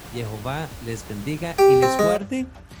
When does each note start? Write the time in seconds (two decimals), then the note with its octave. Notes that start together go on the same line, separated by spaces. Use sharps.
1.59 G4
1.83 C4
1.99 G#3